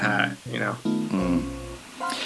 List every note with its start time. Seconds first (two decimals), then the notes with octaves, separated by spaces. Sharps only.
0.02 B2 G3 C#4 D4
0.46 B2
0.85 D#3 A3 B3 D#4 F4
1.17 A#1 B2 C#4 F4 C5 C#6
2.00 C5 F5 F#5 B5 C6 F6